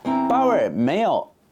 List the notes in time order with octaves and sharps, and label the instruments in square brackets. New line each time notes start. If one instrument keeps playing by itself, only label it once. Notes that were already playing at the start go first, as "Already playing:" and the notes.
[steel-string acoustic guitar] E2 C4 E4 A#5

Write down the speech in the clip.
鲍尔没有